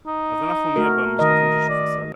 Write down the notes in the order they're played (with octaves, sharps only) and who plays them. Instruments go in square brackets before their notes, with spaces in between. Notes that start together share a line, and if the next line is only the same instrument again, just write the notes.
[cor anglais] D#4
[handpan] A3 F#4 A#4
[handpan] D#3 D#5 [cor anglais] A#4
[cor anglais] D5